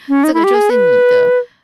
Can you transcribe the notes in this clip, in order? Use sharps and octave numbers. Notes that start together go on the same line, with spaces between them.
C#4
D#4
E4
G4
G#4
B4